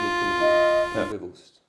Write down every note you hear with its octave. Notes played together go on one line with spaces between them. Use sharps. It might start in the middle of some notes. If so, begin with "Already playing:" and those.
Already playing: F4
D#5